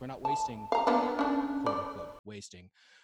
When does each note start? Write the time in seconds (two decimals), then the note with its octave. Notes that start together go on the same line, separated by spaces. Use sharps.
0.25 A5
0.72 F5 A#5
0.87 A#3 B3 D4
1.19 C#4 D4
1.66 D5